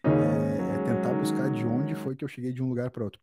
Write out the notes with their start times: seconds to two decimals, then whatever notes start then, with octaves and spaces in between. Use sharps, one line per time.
0.04 D#2 C#3 A#3 C#4 D#4
0.59 F#3
0.69 G#3
0.90 F#3
1.11 D#3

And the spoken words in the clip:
é, é, tentar buscar de onde foi que eu cheguei de um lugar para outro.